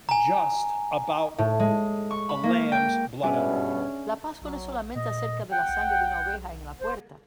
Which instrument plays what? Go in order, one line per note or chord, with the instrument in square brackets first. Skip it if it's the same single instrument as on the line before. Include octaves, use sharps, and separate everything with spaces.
[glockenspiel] G#5 A#5
[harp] A2
G#3
C#6
B5
A#3
G5
[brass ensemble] G2 B2 [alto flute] C#4 [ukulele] D4 G#4 E5 [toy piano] G#5 A5
[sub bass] A#1 [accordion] F#3
[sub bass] A#2 [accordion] D#5
[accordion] F#5 G5
[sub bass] B1
[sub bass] F1 [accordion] C5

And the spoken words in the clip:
just about a lamb's blood on our door. La Pascua no es solamente acerca de la sangre de una oveja en la puerta.